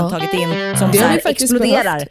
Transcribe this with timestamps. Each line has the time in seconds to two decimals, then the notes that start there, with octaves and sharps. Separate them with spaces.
0.20 G4
0.38 B4
0.51 G3
0.74 C2
0.98 A2